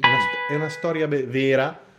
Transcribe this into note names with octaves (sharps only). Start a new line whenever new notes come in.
B4 G#5 B5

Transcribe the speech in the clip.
È, è una, è una storia be- vera